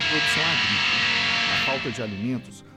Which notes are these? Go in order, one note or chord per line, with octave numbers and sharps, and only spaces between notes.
A#3 E4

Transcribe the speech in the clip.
produção agrícola. A falta de alimentos